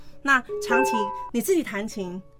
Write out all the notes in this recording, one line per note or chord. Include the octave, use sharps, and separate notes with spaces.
G#4
G4 C5 A5 G6 E7
B5